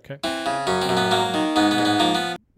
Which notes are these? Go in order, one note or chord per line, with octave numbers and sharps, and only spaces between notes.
E3 C4
C#3
F#2 C#4
C4
F#2
B3
F#3 A#3
D#3
G#2 B3
B3
G#2
B3
F3 A#3
B3